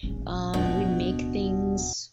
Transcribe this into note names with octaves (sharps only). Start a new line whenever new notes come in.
A#1 C#4
D1 B2 D4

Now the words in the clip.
Um, we make things.